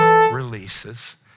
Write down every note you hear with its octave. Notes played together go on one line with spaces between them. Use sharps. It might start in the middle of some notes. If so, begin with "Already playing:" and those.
Already playing: E3 A4